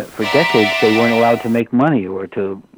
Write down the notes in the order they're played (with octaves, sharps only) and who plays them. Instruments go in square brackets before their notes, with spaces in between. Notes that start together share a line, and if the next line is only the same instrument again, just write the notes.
[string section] D5 E5 F#5 A#5 C6 D6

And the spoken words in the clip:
for decades they weren't allowed to make money or to